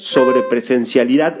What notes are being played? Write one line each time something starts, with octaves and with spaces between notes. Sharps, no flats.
C5